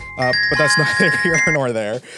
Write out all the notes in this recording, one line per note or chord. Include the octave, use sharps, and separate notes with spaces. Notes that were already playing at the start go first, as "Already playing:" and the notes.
Already playing: G#5 C6 C7
A#6
G#6
A#6
G#5 C6 F6 G#6
G#6
A#6
G#6
A#6
A#6
C7